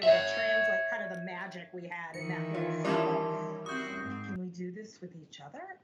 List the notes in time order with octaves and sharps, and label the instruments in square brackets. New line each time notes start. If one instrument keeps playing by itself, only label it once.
[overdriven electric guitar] C#5 E5
[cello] D#3 E3 [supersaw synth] C#7
[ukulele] F4 C#5
[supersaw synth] G3 C#4 E4 [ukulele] F4 A5 [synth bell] A#4 C6 D6
[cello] C4 F#4 [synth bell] D#6 G6
[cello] G#2 C4